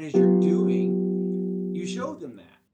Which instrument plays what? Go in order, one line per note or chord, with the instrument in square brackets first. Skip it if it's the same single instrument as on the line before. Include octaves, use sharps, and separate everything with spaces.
[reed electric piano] F#3 B3 F4 G4